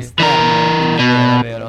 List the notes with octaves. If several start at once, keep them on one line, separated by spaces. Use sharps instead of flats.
E3 A#4
B2